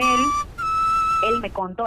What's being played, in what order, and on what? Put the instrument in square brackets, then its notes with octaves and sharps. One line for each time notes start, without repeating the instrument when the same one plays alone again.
[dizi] D6
F6
E6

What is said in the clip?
él, él me contó